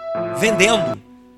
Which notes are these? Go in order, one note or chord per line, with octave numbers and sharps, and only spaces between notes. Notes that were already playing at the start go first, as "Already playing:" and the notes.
Already playing: E5
A2 F3
A2 F3 E5
C3 E3 E5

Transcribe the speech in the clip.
vendendo.